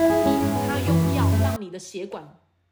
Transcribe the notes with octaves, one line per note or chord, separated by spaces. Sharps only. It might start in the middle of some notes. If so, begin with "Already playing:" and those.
Already playing: E4
G#4
C#4
G#2
B3
F#2
E3
F#2
F#2
A3